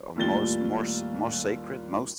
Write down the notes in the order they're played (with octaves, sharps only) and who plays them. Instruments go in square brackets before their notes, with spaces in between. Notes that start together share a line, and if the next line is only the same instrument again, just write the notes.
[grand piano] D#2 A2 G3 F4 A6 G7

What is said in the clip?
or most more more sacred, most